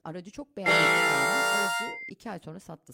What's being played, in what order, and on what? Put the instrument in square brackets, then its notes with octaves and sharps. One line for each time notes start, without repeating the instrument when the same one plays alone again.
[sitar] E3 G3 A3 [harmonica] F5 A#5 [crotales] C7